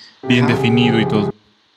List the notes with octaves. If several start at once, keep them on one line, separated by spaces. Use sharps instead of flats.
C3 G4
C#2 G#4
G#4
F3 G4
F4
G#3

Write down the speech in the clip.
Bien Ajá. definido y todo.